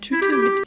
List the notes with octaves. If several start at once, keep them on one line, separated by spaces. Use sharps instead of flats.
E4
G4
G4
G4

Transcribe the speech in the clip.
Tüte mit